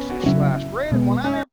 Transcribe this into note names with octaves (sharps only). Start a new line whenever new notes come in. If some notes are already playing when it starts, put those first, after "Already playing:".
Already playing: B3 C#4
F#4
F#4
C#3 F#3 C#4 E4
B2 G#3 B3
C#4